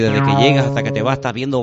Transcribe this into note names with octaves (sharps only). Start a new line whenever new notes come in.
C#3